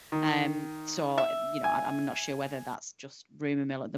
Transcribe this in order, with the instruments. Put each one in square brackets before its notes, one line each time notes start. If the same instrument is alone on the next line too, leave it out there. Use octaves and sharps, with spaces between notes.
[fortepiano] D#3
[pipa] E5
[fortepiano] G#5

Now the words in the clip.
Um, so, you know, I, am not sure whether that's just rumour mill at the